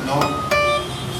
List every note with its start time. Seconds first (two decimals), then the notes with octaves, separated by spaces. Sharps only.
0.21 D#6
0.51 D5